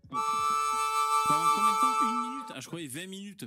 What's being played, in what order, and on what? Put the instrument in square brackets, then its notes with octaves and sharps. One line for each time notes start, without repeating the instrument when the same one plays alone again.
[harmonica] A4 D6 E6